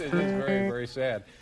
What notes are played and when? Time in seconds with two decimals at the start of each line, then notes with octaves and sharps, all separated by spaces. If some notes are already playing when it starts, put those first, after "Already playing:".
0.13 F3
0.19 G3
0.48 G3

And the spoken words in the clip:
It is very, very sad.